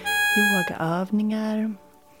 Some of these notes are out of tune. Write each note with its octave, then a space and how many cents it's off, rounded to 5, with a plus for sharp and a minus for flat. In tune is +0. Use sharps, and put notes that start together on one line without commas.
G#5 -5